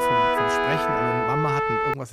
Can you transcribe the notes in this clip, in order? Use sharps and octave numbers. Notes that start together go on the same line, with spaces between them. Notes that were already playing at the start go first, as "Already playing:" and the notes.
Already playing: B3 E4 B4
G#4
A4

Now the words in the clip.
vom, vom Sprechen an und Mama hat irgendwas